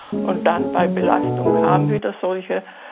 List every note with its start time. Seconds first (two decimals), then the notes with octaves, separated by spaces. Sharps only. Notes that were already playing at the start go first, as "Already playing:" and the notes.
0.12 G#3 C#4
0.34 A3
0.56 C#4 G#4
0.79 F#3
1.01 B3 D4 A4
1.23 B2
1.44 A3 E4 G#4 B4
1.67 D3